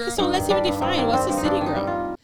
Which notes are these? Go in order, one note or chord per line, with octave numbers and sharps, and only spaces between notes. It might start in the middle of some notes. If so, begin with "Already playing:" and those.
G2 D#4
D#3
G3 D4
G2
G2 C4
D#3 A#3
G3 C4
G2 C4
D#4
G2 D4
D#3
D#4
G3
F4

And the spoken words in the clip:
okay, so let's even define what's a city girl.